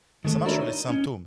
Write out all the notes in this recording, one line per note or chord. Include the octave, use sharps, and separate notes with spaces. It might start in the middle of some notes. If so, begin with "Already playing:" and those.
D#3 G#3 A3
D4 E4 F#4 A#4 C#5 D5
D#4
C#4 D#4